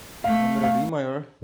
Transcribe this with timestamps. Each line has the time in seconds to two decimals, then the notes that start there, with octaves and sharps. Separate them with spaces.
0.24 A3 F5
0.63 F5